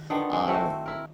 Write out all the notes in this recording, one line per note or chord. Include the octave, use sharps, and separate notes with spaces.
D3 D#3 B3
G#3
A3 C4 E4 F#4
E4 A#4